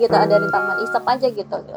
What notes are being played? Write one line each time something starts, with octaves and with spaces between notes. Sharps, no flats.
E3 G3 A#4
F6
F#4 D#5 G#5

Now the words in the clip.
gitu ah, dari taman isep aja gitu